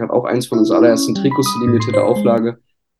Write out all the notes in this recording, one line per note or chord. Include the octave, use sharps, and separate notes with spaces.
E4
E4
C#4
G3
B5
D#6
A2
C6
C5
G#3